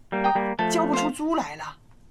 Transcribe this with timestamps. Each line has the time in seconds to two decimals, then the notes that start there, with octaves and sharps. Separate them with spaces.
0.12 G3 A#3
0.24 G5 A#5 D#6
0.35 G3 A#3
0.59 F3 A3 A4
0.94 C5 F5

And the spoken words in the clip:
交不出租来了，